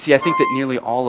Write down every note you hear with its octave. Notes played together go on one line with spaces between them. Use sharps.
A#3 D4 F4 C6